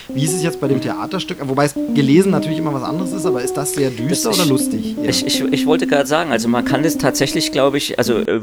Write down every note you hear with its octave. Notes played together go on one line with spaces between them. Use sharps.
C4
F#4
D#4
D4
A#3
A3
G3
G3
D#4
D#4
C4
D#4
F#4
F#4
D#4
D4
D4
C4
A3
A3
D4
C4
D4
C4
A3
A#3
C4
D#4
D4
C4
D4
D#4
D#4
A3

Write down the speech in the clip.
Wie ist es jetzt bei dem mhm. Theaterstück? Wobei es gelesen natürlich immer was anderes ist, aber ist das sehr düster das, oder lustig? Ich, ich, ich wollte gerade sagen, also man kann das tatsächlich glaube ich, also äh,